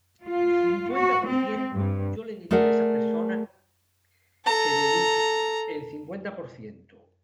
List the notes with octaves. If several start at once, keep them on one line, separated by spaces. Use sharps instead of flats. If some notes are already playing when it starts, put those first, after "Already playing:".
F4
F#4
C4
G2
A3 G#4 A#4 D5 F#5
A4 A#5